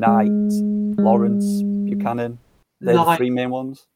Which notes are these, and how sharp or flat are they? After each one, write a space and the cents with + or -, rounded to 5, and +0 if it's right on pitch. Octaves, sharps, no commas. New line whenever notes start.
G#3 +5
G#3 -45